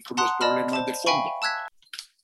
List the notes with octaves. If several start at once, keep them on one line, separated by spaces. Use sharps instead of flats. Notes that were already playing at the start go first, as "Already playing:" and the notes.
F#5 A5 A#5 C6 D#6 F#6
D5 D#5 A5 B5 F6
C5 A5
E5 F5 G5 G#5 B5 C#6
A5 E6 F#6 G#6 B6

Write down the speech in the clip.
los problemas de fondo.